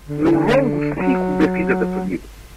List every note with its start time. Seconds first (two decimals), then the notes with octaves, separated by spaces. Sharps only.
0.09 D3
0.24 D3
0.98 F#3